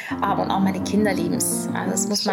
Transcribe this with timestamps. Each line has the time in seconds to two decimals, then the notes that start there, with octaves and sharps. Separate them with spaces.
0.11 F2
0.28 D#3
0.45 A3
0.63 G1
0.81 F2
0.99 D3
1.16 A2
1.34 F3
1.51 A#3
1.69 A#2
1.86 G3